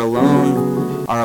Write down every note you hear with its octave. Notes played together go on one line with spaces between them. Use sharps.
C#3 F#3 B3 F#4
F#4
G#4
D3 A3 F#4